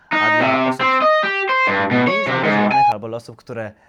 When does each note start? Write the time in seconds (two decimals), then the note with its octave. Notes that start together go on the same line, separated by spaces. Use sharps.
0.13 D#4
0.41 C3
0.81 C4
1.02 D#5
1.23 G4
1.49 C5
1.67 G2
1.91 B2
2.08 C#5
2.27 C3
2.44 G#2
2.72 G#5